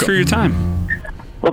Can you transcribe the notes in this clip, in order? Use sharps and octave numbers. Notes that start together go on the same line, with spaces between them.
C#3
E2
A#2
D3
F2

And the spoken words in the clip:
you for your time. Well,